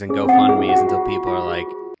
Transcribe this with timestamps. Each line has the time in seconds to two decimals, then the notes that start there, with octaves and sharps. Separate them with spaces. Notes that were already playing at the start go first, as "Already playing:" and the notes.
0.09 C#4 G#4
0.24 C4
0.29 F#5
0.38 D#4
0.49 F4 G#4
0.69 F#4 F#5
0.89 F4
1.08 F4
1.27 F4
1.48 G#4
1.67 F4